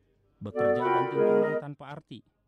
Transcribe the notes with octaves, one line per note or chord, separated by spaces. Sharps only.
B3 F#4 A4 D5
F4 F#4 A#4 F#5 G5 B5
G#3 B3 G#4 A#4
A#4 D#5